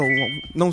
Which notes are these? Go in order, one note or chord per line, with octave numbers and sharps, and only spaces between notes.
B6
C#7
G7